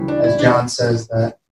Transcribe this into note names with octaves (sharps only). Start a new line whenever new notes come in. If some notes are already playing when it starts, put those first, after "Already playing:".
Already playing: D2 C#3 E3 G3
D4
E4
D4